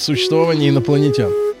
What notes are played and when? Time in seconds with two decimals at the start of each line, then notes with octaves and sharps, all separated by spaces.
0.14 F#4
0.45 E4
0.60 E4
0.75 F4
0.90 G4
1.05 G#4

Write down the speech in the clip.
существование инопланетян.